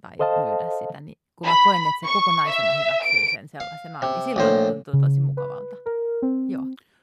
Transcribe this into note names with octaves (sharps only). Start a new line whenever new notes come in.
A4 C5 D#5 F5 A5
B5
C#6
E5
D7
F5
C3
A#1 A2 C5
C#3
B4
A#4
C4